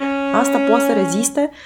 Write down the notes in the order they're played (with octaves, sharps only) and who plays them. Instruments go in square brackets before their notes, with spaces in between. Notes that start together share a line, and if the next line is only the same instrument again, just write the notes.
[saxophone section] C#4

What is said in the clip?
asta poate să reziste,